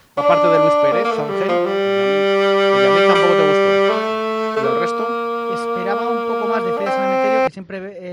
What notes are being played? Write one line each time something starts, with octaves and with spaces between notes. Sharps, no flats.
D4
A#3
A#3
A3
G3
F3
G3
G3
A3
A3
A#3
D4
C4